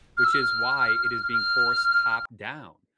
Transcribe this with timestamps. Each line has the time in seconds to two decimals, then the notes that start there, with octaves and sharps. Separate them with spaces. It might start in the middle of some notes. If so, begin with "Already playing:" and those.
0.17 F6
0.24 E6
0.33 F6
1.33 F6